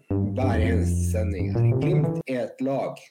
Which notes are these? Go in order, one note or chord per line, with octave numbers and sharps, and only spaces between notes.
G2
G2
E2
F2
G2
A#2
C3
D3
D3
E3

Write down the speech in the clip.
hver eneste sending her. Glimt er et lag.